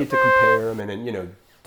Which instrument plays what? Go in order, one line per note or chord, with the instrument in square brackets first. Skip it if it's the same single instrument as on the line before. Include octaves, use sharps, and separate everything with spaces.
[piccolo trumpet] C5